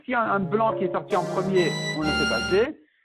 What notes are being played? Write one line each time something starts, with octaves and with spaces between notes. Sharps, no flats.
C#3
F4 C#5 D5
D#3 F#3 F4 G4 D#5
G#3 B5 B6
D2 A#2 F#3 G3 G5 F6 C7